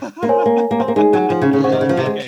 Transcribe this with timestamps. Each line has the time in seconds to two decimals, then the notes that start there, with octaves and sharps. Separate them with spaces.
0.23 A#3
0.29 C4 A#4 C#5 G#5
0.46 A#3
0.71 A#3
0.80 C4
0.88 A#3
0.96 G#3 D#4 G#4 C#5 G#5
1.13 F#3
1.30 F3
1.42 C#3
1.53 C#3
1.64 C#3 C5 F#5 C#6
1.72 C3
1.81 C#3
1.89 F3
1.97 C3
2.06 G#3